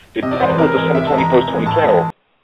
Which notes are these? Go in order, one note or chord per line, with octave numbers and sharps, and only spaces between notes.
C3 D#5
D5
E3 G#3 C5
B4
C3 A#4
E3 G#3
C3 E5
A5
E3 G#3
A#5
C3
E3 G#3
A2 A5
E3 G#3